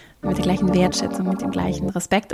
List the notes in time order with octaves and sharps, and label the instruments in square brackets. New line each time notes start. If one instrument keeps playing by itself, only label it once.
[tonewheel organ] D2 D3 G3 A#3 D4
D2 D3 G3 A#3 D4
G3 A#3 C#4
G3 A#3 C#4
D2 D3 F3